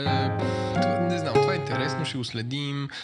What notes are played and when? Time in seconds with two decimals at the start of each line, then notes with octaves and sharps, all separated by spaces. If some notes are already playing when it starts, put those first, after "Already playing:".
0.06 F2 G#2 E3 G5
0.39 F#3 C4
0.76 F3 F#3 B3 G4 C#5 F5
1.35 C#3 G#4
1.71 C3